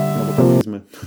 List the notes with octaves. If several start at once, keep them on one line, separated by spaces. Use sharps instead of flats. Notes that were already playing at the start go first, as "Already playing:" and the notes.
Already playing: D3 G3 E5
C3 F3 A#3